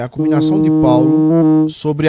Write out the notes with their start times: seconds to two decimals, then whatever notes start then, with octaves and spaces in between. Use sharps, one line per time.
0.19 D#3
1.30 E3
1.42 D#3